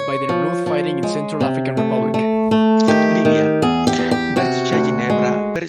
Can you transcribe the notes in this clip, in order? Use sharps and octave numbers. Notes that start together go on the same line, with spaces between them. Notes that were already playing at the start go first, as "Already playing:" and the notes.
Already playing: C#5
F3
F3
G#3
C3
A3
A3
A3
D#3 G4
D#3
E2 G#4
G4
E2
G4
C3 F#4
D2
G#3